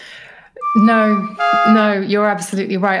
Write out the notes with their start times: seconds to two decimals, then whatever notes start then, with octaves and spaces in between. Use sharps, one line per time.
0.62 D6
1.40 G#4 F5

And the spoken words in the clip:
no, no, you're absolutely right.